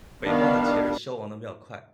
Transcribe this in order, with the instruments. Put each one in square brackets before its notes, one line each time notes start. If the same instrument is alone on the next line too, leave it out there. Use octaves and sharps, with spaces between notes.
[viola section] D#3 B3 F5 [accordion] G3 D4